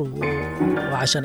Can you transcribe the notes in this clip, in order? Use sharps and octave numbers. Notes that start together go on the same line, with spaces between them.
E2 C6 A6 C#7
F#2 D#3 F#4
D5 F6 G6 A6